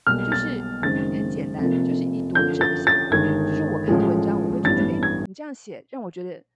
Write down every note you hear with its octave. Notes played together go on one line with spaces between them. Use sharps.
B1 B2 G3 A#3 F6
A6
F#1 F#2 D#3 G#3 C4 A6
F1 F2 C3 F3 A#3
F#2 D3 F3 G6
A6
A6
G1 G2 D#3 G#3 G#6
A1 A2 F3 G#3
A1 G2 E3 G3 B3 A6
G#6